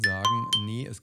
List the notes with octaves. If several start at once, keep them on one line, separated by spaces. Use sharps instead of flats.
A6
C6
G7